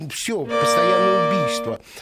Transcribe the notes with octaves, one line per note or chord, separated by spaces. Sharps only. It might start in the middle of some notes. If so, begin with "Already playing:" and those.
A#3 D5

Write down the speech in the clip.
Все, постоянное убийство.